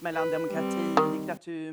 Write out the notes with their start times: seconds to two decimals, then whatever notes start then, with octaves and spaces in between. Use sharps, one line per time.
0.14 B4
0.49 G3 C4
0.97 D#3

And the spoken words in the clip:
mellan demokrati, diktatur,